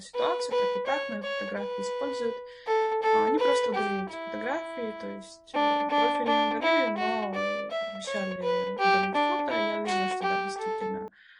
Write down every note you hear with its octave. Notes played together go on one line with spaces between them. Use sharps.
B4
B4
C#5
C#5
B4
A4
A4
B4
G4
E4
D4
D4
D4
E4
F#4
D5
E5
C#5
B4
G4
D4
E4
F#4
G4
A4